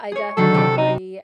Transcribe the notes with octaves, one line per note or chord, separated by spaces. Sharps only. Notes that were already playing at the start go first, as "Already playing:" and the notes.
G#4 C#5
D3 D#3 F#3 A4
C3 E4 D6
D#4